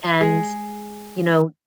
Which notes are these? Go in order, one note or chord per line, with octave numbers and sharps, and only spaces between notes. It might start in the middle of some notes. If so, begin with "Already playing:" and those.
G#3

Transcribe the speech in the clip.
and, you know,